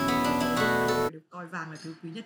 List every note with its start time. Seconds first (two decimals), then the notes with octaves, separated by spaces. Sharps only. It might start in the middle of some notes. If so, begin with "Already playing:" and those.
Already playing: E2 B2 F#3 C#4 E4
0.08 B3
0.24 D4
0.40 E4
0.56 B2 A3 F#4
0.88 A4